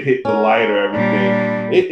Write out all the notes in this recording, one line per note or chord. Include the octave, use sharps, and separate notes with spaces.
C#4 A#4
A#2 G3 D4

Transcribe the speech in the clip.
hit the light or everything. It,